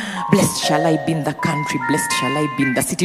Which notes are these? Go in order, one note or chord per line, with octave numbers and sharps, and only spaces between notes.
G#5 A#5 C6 C#6
C#5 D#5 F5 F#5 A#6
B5 C7
A#5 F6 A6 A#6
C6 A6 C7 D#7 F7
G6 B6 C7 D7